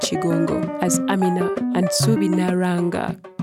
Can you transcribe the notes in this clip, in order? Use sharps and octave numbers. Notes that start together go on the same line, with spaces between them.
F#4
C#4
D#4
D4
C4
G#5
G4
B3
D5
C#3
D#4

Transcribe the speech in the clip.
Chigongo as Amina and Subi Naranga